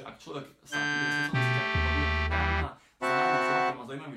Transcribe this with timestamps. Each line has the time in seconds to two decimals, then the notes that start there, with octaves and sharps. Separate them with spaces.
0.72 D3 G6
1.33 B2 A3 G4
1.75 D#2
2.30 E3 G3
3.02 C4 F#4 E5 F#5 A5 B5